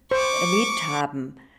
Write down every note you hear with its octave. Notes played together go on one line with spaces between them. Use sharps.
C5 C#6 D6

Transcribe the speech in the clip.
erlebt haben,